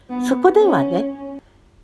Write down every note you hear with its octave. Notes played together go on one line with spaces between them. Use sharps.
B3
C#4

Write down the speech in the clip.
そこではね、